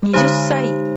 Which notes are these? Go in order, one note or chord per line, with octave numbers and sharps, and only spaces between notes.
D3 G#3 D#4 G4 C5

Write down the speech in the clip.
20歳